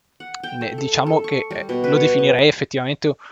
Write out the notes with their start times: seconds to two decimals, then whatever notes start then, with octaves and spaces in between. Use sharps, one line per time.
0.20 F#5
0.43 G5
0.61 A3
0.78 A4
1.06 A4
1.24 C#6
1.51 G3
1.69 B2
1.84 B4
1.97 C#5
2.18 D#5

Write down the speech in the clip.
diciamo che eh, lo definirei effettivamente